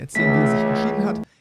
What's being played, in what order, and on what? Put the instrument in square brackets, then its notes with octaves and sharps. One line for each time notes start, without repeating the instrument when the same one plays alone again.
[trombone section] C#2 [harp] E3 A3 [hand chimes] B6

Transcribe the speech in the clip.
erzählen, wie er sich entschieden hat.